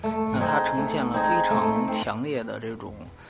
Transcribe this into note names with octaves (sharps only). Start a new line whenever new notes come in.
A3
C4 D#4 G#4
A3
C4 D#4 G#4
A3
C4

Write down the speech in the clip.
那它呈现了非常强烈的这种